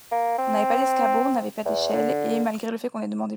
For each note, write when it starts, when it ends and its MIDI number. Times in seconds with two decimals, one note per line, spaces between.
0.12 0.37 58
0.38 1.48 60
1.65 1.92 40
1.94 2.42 50